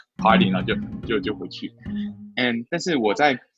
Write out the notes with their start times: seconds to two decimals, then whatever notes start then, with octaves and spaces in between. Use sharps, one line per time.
0.19 F#3
0.30 F#3
0.41 A#2
0.60 A#2
0.71 G#2
0.82 A#2
0.92 D#3
1.03 C#3
1.24 A#2
1.86 G#2